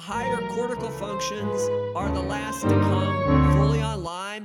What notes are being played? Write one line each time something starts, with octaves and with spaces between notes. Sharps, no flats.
A1 A2 F#3 A#4
C#2 C#3 E3 A3 B4
C5
G#2 F3 G#3 B4
D#2 C#3 F3 A3
C5
G2 D3 G3 A#3 D#4
C#5
D2 D3 F3 A3 C4